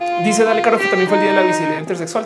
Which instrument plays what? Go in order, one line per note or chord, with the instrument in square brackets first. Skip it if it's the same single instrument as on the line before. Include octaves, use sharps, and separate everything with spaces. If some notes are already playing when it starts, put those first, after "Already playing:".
Already playing: [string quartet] F4
F4
G4
D#4